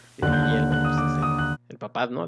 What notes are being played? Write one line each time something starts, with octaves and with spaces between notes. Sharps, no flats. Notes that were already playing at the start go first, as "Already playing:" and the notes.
D#2 D3 F#6
G6
F#6
F#6
D#6
D6
D#6
F#6